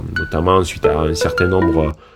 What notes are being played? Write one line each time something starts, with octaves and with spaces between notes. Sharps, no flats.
F#6
A4
B4
F6
E4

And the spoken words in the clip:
notamment suite à un certain nombre